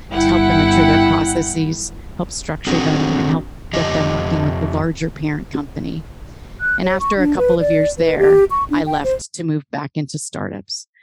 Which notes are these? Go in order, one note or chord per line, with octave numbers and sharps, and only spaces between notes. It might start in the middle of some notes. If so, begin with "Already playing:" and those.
G1 E4 F#5 G5
C4 D4 F#4 G#4 A4
F2 G4 D#5
F#6
C#5
C#6
D4
B4
D5
B4
G4
C#6
D4
G5
C5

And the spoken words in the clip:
to help them mature their processes, help structure them, and help get them working with the larger parent company. And after a couple of years there, I left to move back into startups.